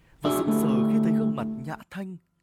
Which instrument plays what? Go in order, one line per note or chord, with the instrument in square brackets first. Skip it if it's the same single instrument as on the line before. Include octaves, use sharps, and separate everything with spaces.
[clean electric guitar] D4 F#4 G#4 D5 E5
D3 A3 E4 G4